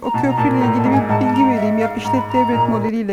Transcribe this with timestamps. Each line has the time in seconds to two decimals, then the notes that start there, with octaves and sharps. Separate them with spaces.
0.03 A#5
0.14 B2 A5
0.28 A#5
0.37 A#2 A5
0.61 A2 A#5
0.77 A5
0.85 G#2
0.93 G#5
1.09 G#2 A5
1.25 A5
1.33 A#5
1.56 E5
1.80 F5
2.04 G#2 A#5
2.16 B5
2.29 A#5
2.52 A#2